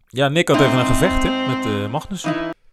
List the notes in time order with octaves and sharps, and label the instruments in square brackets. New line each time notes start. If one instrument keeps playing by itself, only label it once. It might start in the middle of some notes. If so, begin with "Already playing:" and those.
[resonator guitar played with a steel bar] G#2 D#4 E4 [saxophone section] C4
[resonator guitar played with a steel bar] E3 D#4 E4